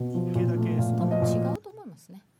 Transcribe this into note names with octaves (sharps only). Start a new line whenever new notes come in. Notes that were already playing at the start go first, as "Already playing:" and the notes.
Already playing: B2
F3
A#2
A3
A#2 F5
F3
D#5
A#2